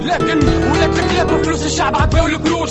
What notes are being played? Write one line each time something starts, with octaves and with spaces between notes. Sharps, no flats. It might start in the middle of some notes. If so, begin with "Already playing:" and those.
Already playing: G3 G4
E3 A4
E3 F#4
F#4
G3 G4
D4 F#4
F#4
E3 G4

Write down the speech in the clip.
لكن ولات الكلاب بفلوس الشعب عباو القروش.